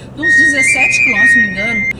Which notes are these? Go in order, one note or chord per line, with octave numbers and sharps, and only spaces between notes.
A#6
C7
D7
D#7
D#7
D7
C7
A#6
C7